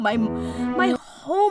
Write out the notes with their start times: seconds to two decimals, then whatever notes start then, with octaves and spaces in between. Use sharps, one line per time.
0.13 E2
0.58 B3